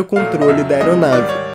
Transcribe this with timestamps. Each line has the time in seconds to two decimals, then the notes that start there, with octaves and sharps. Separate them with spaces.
0.16 A#2 F#3 A3 F5
0.41 D#5
0.48 F2 C#3 F#3 E5
0.81 C#2 C3 E3 G#3 D#5
1.12 G#2 D#3 G3 D5
1.29 C#5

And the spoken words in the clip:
o controle da aeronave.